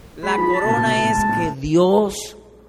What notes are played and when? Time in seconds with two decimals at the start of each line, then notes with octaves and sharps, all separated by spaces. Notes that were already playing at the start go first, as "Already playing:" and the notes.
0.23 G#3 B5
0.38 F3
0.54 A5
0.64 B2
0.69 A2
0.85 B2
0.99 A2
1.15 G#2
1.29 A2